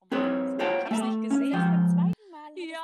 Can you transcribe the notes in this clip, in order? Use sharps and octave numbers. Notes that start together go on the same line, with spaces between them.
C4 G#4 B4 C#5
F4 C5 C#5 F#5 G5 A5
A3 E5
C#4
G#2 F3 G5